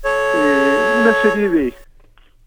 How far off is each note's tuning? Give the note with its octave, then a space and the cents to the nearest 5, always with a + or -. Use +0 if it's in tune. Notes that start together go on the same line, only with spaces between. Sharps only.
A4 -30 C#5 +0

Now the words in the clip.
eh, una serie de,